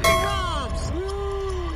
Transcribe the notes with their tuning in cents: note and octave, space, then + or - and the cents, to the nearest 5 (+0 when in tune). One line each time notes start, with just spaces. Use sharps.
E5 +5 C#6 -45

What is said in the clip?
les gars. Rhymes.